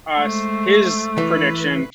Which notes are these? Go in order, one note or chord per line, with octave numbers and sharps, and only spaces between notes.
G#3 A3 C5
E3 B4